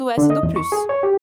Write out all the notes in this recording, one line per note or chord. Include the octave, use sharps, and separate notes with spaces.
D3
D#5
E2
C#6
G#4
C#5
G4